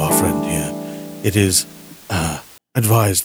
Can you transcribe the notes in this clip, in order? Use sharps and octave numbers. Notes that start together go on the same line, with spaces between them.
E3 G3 A3 D4